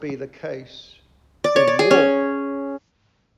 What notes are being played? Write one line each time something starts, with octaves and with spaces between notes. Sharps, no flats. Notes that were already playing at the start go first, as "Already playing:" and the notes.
D5
C#5
D5
G#4
C#4